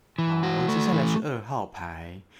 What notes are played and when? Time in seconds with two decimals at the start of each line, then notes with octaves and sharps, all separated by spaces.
0.19 E3
0.43 F#4
0.68 A3
0.93 E3